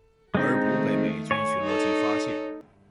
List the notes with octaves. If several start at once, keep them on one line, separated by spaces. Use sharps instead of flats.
D3 G#3 C4 D#4
D#3 A3
A3 C#5 G#5
D#4 A4